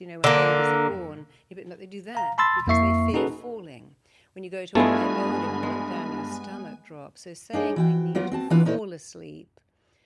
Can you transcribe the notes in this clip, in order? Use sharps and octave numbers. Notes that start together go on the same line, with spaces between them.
D3 A#3
F5 A#5
A5 B5 C6 E6 A6
F2 A#3 E4 E5 C#6 C7
C#4 D#4 F#4 G#4 A4 B4
G2 G#3 A3 B3 E4 F4 G#5
G#3
D4 D#4 G#4 C#5
E3 F#4 G5
F#3 A#3 B3 F4 F#4
C4 F#4 A5
E3 B3 D4 E4 F4 B4
A#2 D#4 E4 B4 C#5